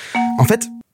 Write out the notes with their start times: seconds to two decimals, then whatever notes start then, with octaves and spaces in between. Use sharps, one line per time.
0.15 A#3 F#5